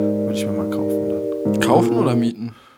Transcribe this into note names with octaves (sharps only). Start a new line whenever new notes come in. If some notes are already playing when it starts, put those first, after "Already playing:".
Already playing: G#2 D#4 G4 A#4 D5
D#4 G4 A#4 D5
G#2
A2
A#2 B3 E4 A4
A#2
B2